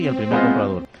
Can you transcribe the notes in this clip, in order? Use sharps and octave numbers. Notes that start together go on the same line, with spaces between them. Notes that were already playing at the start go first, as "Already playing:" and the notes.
Already playing: C4
G#3 B3 F4 C5 D#5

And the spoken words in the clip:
y el primer comprador,